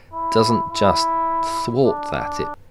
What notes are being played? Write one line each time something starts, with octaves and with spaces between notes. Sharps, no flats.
E4
E4
D4
D4